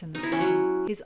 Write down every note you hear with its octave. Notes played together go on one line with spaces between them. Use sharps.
D#4
E4
C#4
F#3